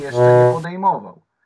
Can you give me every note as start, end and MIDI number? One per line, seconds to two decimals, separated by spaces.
0.13 0.48 47